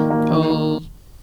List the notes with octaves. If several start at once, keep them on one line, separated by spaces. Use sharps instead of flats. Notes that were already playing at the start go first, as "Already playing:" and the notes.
Already playing: D#3 A#3
A#3
D#3
A#3